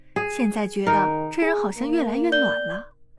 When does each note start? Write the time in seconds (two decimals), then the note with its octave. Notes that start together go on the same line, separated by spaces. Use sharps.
0.16 G#4
0.87 D#3 D#4 A#4
1.42 G#4
1.78 A#3
2.32 D5 G6 G7